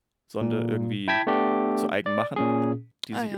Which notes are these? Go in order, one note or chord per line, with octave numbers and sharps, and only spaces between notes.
A#2
E4 G5 A5 G#6 B6
A3 B3 D4 G4
D5
A#2 C#4 G#4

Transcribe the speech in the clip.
Sonde irgendwie zu eigen machen, die Ah, sich ja.